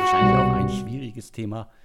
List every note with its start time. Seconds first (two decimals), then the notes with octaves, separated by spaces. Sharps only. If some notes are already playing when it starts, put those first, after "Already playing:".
Already playing: F#4
0.21 C2 B2 G3